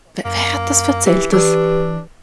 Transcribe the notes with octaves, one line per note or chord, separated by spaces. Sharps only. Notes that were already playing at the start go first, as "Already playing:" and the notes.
F#2 A#3
E3 G4
E3 D4 G4 B4 E6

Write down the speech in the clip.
Wer, hat das erzählt, dass,